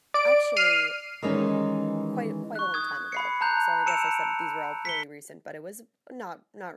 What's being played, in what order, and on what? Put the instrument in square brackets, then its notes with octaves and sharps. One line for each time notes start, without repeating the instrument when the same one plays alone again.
[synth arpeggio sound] D5 D7
F6 C7 D#7
[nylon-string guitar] D#3 E3 G3 G#3 C#4 D#4
[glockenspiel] C#6 F#6
D#6 G#6
B5 C7 C#7
A5 A#5 F#6 G6 F7
A5 E6 C#7 D7 E7 F7
B6 C#7 G7